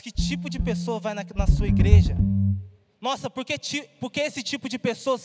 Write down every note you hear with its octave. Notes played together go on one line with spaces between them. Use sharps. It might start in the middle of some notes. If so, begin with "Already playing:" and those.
F3
F3
F3
C#3
C3
G2
F2
F2
F2
G2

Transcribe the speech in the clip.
que tipo de pessoa vai na, na sua igreja? Nossa, por que, por que esse tipo de pessoas